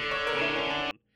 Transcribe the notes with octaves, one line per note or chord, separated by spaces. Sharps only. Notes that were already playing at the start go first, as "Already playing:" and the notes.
Already playing: D3
C#5
A#4
C#3
D3 E4
C#4
D4